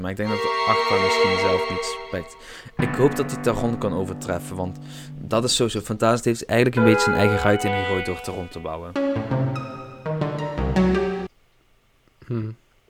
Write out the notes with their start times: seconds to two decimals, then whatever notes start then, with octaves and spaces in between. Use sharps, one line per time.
0.25 A#3 G4 A#4 E5 C#6 C7
2.79 D3 B3
6.77 G#4 B4 F6
7.26 F#5
7.60 B3
8.96 C#4
9.16 A2
9.31 C3
9.56 D#6
10.06 D#3
10.21 D3
10.39 A#5
10.58 C2
10.76 F#3
10.95 G4